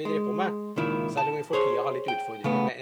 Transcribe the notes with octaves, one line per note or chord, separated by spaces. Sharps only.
G#3
C#2 A#2 D#3 E4
A5
G#4 C5 C#5
G5
C#3 A3 B3